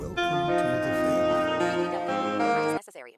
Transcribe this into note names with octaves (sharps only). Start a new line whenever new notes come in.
F2 F4
F3
F3 D#4
F3
F2
F2
F3
F2
A#2
F3
F3
F3
G#2 C4
G#2
D#3 A#3
D#3